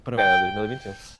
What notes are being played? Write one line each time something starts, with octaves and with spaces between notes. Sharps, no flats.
G5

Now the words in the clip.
Parabéns. 2021.